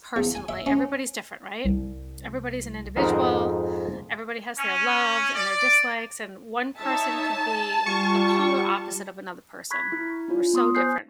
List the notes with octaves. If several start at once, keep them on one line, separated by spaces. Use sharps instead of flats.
E2
G#5
E5
C#4
C2
F2 G#2 D#4 A#4 C5 F#5
C#4
D5
D#4 C#5 E5 A5
G3 F4 C#6
B5 C#6 F#6 G#6 B6
E4
D4 F4 C#5
B3 C6 D#6
C5 G#5 D#6 F#6 G6 C7